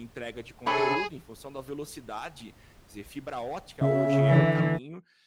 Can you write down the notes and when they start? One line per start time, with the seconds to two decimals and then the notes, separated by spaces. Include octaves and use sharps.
0.66 C3 D4 G#4 A4 C#5 B5
3.81 C#3 E5
4.29 D3 E3